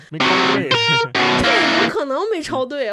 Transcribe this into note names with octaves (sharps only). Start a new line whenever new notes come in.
C3 F#3
A#4 C5
F#2 B2
E3 A#3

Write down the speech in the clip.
没抄对是。对，有可能没抄对。